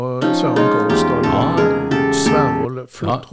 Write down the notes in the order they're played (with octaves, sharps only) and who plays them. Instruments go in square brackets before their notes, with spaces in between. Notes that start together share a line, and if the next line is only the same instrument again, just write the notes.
[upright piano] F3 [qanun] C#4 D#4
[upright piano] G#3 [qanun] D#4 F4
[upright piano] E2 [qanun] F4 G4
[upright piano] C#3 [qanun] G4 A4
[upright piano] G#3 [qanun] G#4 A#4
[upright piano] C#3 [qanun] G4 A4
[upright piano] E2 [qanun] G4 A4